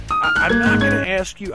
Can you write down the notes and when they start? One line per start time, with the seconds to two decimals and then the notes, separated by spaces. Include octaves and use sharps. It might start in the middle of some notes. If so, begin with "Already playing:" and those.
0.11 D#6
0.24 F6
0.36 F#6
0.49 A#3 G#6
0.66 G#2 F#6
0.81 C#4 G#6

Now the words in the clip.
I, I'm not going to ask you.